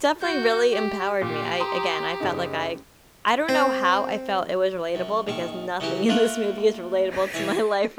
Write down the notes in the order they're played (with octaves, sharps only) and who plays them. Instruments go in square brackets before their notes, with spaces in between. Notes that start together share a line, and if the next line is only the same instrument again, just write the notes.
[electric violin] F#4 G6
G4
[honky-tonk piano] A#2 [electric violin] G4
[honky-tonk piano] A#5 C6 D#6
F#1 D#4
[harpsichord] C4
F#2
A#1 D#3 C#6
C#3 E3 F#3 G4
A3 A#3 F4 A#4 F#5
E3 C#5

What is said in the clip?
definitely really empowered me. I again, I felt like I I don't know how I felt it was relatable because nothing in this movie is relatable to my life